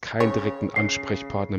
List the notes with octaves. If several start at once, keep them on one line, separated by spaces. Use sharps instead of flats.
C#3 C#5
C#3 C7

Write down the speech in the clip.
keinen direkten Ansprechpartner,